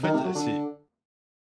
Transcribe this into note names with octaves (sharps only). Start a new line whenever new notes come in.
D#3
C3
F#3
D3